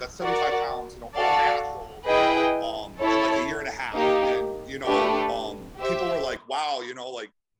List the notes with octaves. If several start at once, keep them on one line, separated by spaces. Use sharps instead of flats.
F#4 A#4 D5
F#4 A4 D5 F5 A5
E4 G#4 B4 D#5 G5
E4 A4 C#5
A#3 D#4 G4
A3 D4 G4 B4
G4 C5 E5